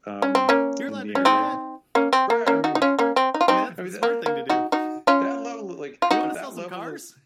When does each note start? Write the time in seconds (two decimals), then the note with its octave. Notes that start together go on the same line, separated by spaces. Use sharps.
0.22 C#4
0.35 C4
0.49 A#3 C#4
1.15 C#4
1.25 C4 D#4
1.95 A#3 C#4
2.13 C4
2.30 A#3
2.47 A#3 C#4
2.64 D#4 F#4
2.75 D#4
2.82 C#4 F4
2.99 A#3 C#4
3.16 C4
3.34 D#4
3.41 F4
3.48 C4 D#4
4.03 A#3
4.26 A#3
4.49 D#4 F#4
4.72 D#4 F#4
5.07 C#4 F4
6.02 F4
6.11 D#4 F#4